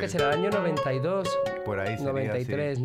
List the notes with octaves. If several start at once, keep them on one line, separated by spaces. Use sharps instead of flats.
A4
A4
F#3
C#5
C#5
F#4
F5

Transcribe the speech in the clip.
que será el año 92, Por ahí sería, 93, sí.